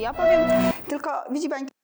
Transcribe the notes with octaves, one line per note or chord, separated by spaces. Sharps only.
B2 F#3 B3 E5